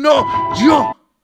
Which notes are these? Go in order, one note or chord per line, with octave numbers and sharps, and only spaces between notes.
B5
B5
B5
A5